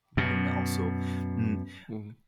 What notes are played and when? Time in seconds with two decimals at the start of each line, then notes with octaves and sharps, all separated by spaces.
0.17 F#2 B2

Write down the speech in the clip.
ging mir auch so. Hm. Mhm.